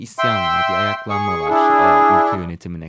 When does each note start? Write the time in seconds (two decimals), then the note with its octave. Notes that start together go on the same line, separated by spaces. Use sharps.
0.19 E5 G5 C6
1.10 G#4 C#6
1.49 D4 E4 G#4